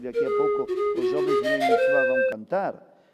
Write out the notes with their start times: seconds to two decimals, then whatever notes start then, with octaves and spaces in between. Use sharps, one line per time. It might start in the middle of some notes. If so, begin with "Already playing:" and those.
0.14 A#4
0.25 G#4
0.68 F#4
0.76 G#4
0.95 F4
1.01 F#4
1.16 F#4
1.27 G#4
1.43 D#5
1.60 F5
1.70 A#4
1.77 C5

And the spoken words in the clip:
daqui a pouco os jovens Bnei Mitzvah vão cantar,